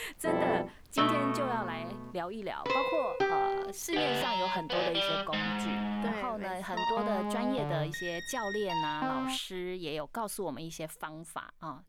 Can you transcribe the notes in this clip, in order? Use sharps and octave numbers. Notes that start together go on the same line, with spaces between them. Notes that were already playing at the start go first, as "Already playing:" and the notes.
B1 F2 G3 E4 A4
B2 A3
B4 C5
G4
B3 G4
F#3 A#5
B3 D5
G3
G#2
A#5
G#3
D3
A#6
A#5
C4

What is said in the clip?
真的，今天就要来聊一聊，包括呃市面上有很多的一些工具，然后呢很多的专业的一些教练啊、老师也有告诉我们一些方法啊。